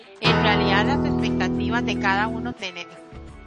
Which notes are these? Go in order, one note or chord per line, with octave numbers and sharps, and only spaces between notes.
E2 B2 D#4 F#4 A4 A#4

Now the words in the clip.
En realidad las expectativas de cada uno tenemos,